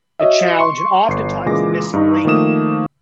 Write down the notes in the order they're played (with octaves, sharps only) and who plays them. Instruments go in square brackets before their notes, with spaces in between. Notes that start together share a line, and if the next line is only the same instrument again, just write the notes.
[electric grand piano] F#4 C#5 D#5 E5
C6 C#6 C#7
G1 C7
C#2 A#2 E3 G#3 D6 A#6
G2 D#4
D#3 F3 A3 A#3 D#6 E7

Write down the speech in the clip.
the challenge and oftentimes the missing link